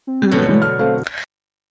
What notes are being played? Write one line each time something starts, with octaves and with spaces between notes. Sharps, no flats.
C4
B2 D3 F#3 A3 B3
E3 G#3
A4 F6
A3 C4 F5